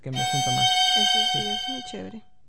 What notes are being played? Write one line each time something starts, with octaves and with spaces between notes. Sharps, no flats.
F#5 G6